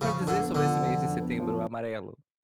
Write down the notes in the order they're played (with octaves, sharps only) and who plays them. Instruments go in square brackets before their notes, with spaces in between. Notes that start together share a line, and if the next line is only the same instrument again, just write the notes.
[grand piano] F2 [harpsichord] C#3
[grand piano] D4
[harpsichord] D3
[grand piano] B3
[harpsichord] D3
[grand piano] F3
F2
D4
B3
F3